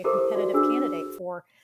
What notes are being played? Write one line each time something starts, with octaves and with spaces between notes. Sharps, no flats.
E4 G4 A4 A#4 C5 D6
F#4 D5
D4 F#4 G#4 E6